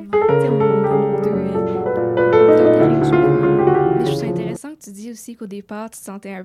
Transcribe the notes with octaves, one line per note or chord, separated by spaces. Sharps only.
G#4
A4
C#3 A#4
C#3
A4
G3
G4
C#3 G#4
G3
G#4
F#2
A#2 A4
F#3
B4
A#2
A#2 B4
A4
A3
D#4
A#2
D#4
D2 E4
D2
F4
C#3
C#3 F4
G4
D2 F#4
G4
E3
C#3
F3